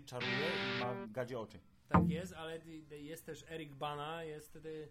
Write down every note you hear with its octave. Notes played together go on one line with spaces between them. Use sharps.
A2 G3 A#3
F2 A2 D#3 F3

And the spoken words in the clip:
czaruje i ma gadzie oczy. Tak jest, ale jest też Eric Bana, jest... y,